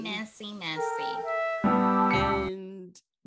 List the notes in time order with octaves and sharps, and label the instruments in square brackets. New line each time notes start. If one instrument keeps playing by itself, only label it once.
[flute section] A4 G5 [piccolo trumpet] A#4
[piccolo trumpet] E5
[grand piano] G3 B3 E4 [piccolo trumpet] G4 [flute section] A5 D6 E6
[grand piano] C#2 C#7